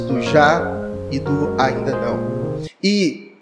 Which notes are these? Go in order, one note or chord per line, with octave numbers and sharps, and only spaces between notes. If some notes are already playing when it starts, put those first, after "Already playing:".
Already playing: A#2 C5
A#3
D#5
F#2 A#4 C#5
F3
F#2 G#4 C5
G#3
F#2
D#3
F#2 F#4 A#4
G#3
A#2
G#3
G#3 G#4 C5
A#2
C3
D#3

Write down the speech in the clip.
do já e do ainda não. E